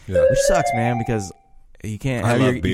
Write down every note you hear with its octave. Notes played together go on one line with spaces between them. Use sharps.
C5
C#5
C#5
D5
F5
F5
F#5
G5